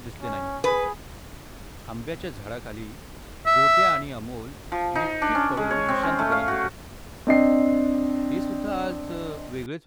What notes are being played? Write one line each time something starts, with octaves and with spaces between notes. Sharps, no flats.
C#4
G#4 B4
E5
F3
D#4
D4
C#4
G#3
C#5
C4
C#4
A3
F5
F#4
C4 D4 D#5 C7